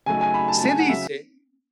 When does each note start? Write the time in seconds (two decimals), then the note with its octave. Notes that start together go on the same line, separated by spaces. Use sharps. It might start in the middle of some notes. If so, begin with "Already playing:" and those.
0.06 C#3 F#3 A3 D#4 G#5
0.21 G#5
0.34 B5
0.48 A5
0.59 A5
0.69 G#5
0.79 F#5
0.89 C#3 F#3 C#4 E5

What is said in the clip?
se dice